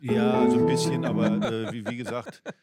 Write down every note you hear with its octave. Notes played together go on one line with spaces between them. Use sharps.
A3 G#4
B2 A4
E3
E3
G#2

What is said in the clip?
Ja, so ein bisschen, aber äh, wie, wie gesagt,